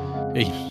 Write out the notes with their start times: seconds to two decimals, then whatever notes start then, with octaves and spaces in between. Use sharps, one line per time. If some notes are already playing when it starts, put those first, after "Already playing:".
Already playing: F2 C#3 F#5
0.14 G#3 F5